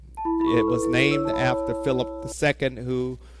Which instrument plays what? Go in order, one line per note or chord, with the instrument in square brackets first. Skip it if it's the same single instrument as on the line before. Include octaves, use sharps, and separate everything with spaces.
[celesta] A5
E4 B5
E4 B5
C#6
A4
B4
E4
E4
C#5 E6
C#5 A5
B5
C#5